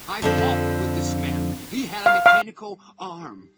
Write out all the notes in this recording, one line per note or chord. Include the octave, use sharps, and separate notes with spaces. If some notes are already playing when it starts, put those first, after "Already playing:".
F2 D3 F3
F5
F5